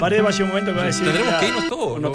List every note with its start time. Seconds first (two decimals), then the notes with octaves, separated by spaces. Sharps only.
0.18 G3 E5 G5
0.88 E4 B5 F6